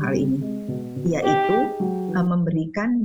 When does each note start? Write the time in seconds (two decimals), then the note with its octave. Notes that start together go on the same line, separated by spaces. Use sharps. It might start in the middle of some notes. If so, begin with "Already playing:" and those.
Already playing: G3
0.13 C3
0.41 G#3
0.68 B2
0.96 B2
1.24 D#4 G4
1.51 G#4
1.80 F#3
2.08 E3